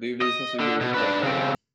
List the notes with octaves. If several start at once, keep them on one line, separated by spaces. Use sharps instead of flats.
D#5
D3
B2
D4 B4
C#3 C4